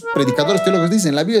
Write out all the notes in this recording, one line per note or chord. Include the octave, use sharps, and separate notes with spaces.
A#4
C#5
B4
D4
E5